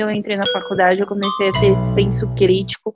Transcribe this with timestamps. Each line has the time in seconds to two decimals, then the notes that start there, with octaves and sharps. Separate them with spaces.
0.46 B4
1.23 C6 D6 D#6
1.54 B1 E5 B5 C7